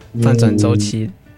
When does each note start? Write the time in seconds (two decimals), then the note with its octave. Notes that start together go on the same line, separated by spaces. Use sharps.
0.15 A#2
0.46 G#2